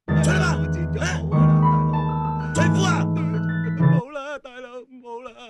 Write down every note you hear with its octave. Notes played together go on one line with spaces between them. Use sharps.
E2 D#3 G#3 A6
G#6
F#6
D#2 D#3 G#3 B3 C#6
B5
A5
E6
E6
F#6
G#2 E3 A3 E4
E6
F#6
A6
B6
C#3 E3 A6